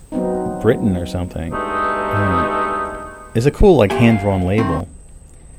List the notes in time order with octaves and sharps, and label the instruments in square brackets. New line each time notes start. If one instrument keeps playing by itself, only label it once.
[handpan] F#3 B3 C4 D#4
[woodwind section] G2 B2 G#3 A3 D#4
[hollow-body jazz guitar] E2 A#2 A3 G4 G#5
F5
C3 D#3 C4